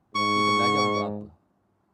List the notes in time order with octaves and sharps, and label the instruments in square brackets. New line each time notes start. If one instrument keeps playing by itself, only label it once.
[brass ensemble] G#2 [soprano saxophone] C#6